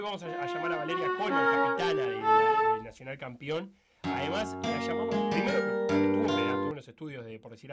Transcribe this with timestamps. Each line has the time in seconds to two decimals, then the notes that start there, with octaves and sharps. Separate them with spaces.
0.26 F4
0.90 F#4
1.29 C#4 A#4
1.77 G4
2.22 A4
4.04 F#2
4.64 A#3
5.11 G#3
5.31 G3
5.48 A#4
5.89 G2
6.28 F4